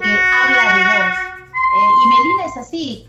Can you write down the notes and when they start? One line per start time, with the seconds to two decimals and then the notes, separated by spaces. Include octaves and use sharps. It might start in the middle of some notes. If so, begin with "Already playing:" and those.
0.02 F#4
1.55 C6